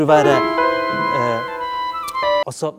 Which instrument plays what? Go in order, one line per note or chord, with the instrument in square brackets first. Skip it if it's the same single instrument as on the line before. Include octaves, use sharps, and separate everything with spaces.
[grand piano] A4
G#4
F4
[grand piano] E4 [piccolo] C6
[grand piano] B4
C5
[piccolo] A5
B5
E6
D6
C6
[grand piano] D5 [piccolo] B5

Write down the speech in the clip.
du være eh, altså